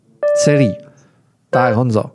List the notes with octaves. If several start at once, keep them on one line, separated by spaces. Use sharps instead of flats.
D5
C5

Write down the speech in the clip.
Celý. Tak, Honzo.